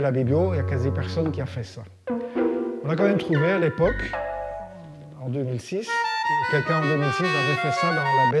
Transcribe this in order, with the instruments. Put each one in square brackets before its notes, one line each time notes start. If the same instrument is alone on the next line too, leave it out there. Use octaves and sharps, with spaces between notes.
[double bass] F#2
[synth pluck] A#3 B4
B3 E4 F4 G4 A#4 B4
E4 F#4 G4 B4
B5 F6 A6
G1 F#6 A#6
C5 D5 E5 G#5
[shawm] A#4
A5
A#5
B4
D#5
F#4
G4
F#4
F5
C#5
F#5
A#5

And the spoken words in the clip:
la bibio, il n'y a quasi personne qui a fait ça. On a quand même trouvé à l'époque, en 2006, quelqu'un en 2006 avait fait ça dans la baie